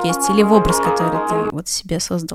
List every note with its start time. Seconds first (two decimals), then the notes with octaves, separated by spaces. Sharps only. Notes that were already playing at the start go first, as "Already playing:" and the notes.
Already playing: F4 A#4
0.09 C#4
0.24 C#4
0.38 G#3
0.53 G#3 C5
0.68 C#4 A#4
0.84 A#3 G#4
0.99 D#4
1.14 G#3
1.29 G#3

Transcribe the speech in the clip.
есть, или в образ, который ты вот себе создал?